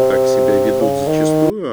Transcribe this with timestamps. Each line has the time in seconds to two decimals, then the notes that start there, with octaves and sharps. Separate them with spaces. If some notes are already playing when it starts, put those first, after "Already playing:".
Already playing: C3
0.81 C#3
1.07 D#3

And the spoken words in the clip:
так себя ведут зачастую,